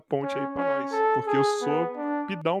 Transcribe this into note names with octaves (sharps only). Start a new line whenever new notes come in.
C#4
C#4
A4
G#4
B3
D4